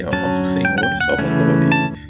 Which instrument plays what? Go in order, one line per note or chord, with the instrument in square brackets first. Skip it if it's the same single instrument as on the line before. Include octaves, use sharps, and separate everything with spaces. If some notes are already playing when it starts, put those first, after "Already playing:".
[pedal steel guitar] F#3 C#4 A5
G5
F#5
G5
F#5
C#3 E3 A3 C#4
A5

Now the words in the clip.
é o nosso Senhor e Salvador e,